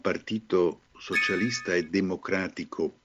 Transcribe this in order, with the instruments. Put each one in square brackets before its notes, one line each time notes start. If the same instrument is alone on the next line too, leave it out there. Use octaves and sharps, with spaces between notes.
[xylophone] D#6 G#6 A6 C#7 D#7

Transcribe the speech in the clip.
partito socialista e democratico